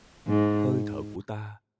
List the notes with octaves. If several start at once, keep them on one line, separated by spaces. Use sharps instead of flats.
G#2